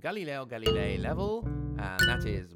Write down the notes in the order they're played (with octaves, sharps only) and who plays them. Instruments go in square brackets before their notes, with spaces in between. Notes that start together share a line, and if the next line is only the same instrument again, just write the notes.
[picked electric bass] C2 F2 A#2 [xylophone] A4
[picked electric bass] B1 D3
[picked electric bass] G1 C2 F3 [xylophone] F#6 A6 F#7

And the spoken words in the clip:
Galileo Galilei level, and that is